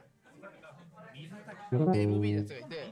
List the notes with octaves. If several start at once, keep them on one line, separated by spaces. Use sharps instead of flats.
B2
D#3
F#3
G#2